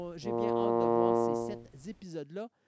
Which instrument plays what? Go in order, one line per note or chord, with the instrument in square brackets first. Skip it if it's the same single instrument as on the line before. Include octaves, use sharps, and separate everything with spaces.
[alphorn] A#2